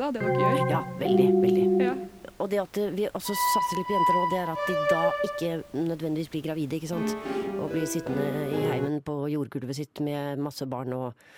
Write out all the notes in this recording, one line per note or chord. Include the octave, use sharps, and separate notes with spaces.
C3 F#3 C5 G5 C6
G3 F4 F#4
B5
B5
D5
A3 D4 G#4
A#3 C#4 F4 G4
G3
E4 B4
G3 G#3 B3
B2 F#3 C4 G#4 A#4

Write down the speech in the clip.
da, det dere gjør. Ja, veldig, veldig. Ja. Og det at vi også satser litt på jenter nå, det er at de da ikke nødvendigvis blir gravide, ikke sant. Og blir sittende i heimen på jordgulvet sitt med masse barn og,